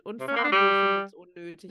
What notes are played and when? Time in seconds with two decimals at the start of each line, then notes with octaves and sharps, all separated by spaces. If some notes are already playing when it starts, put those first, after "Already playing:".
0.20 C3
0.28 C#4
0.36 A#3
0.44 D4
0.52 G3